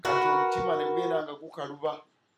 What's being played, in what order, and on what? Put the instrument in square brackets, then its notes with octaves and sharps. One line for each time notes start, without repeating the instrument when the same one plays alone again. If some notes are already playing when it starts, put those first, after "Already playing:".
[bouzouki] F#4 A#4 B4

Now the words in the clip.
kati omutima ne gugenda nga gukaluba